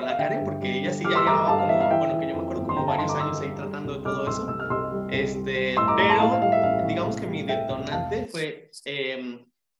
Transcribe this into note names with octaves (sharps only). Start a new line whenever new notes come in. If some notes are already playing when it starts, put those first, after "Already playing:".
E5
F5
D3 E5 G5
G2
G3
D3
G3 D6 F6
C6 E6
G3 A#5 D6
G2 F5 A5
F5
E3 E5
F5
E3 E5 G5
E3
F2
G1
C6
D3 G5 A#5
F5 A5
G2 A5 C6
A#5 D6
G3 C6 E6
G3
G3
C2
C2 D6 F6
C2 C6 E6
C2 E6
F6
C2 C6 E6
G3
C2
G3
G3
A2 C6 E6
A#5 D6
A2 A#5 D6
A5 C6
A2 F5 A5
F5
G3 F5
E5
A1 F5
A2
C3
G3
G3 E5 G5
C2
F1 F5 A5